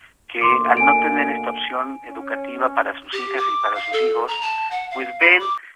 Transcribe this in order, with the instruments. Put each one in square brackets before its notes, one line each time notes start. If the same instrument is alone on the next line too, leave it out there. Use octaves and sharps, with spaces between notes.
[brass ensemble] B2 D3 A#3 [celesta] C6 D6
[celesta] G#5 D7
[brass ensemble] C#4
[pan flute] G4
D6
F5
A4
A#5
A5
F#5
F5
B5
D6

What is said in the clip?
que al no tener esta opción educativa para sus hijas y para sus hijos, pues ven